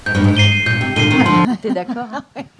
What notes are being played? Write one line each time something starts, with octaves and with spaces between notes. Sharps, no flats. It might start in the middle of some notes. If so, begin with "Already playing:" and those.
G#2 G6
G2
G#2
C7 D#7 G7
A#2 G6
C3
A#2 D3 C7 D#7 G7
C3 D#3
D3 F3 C6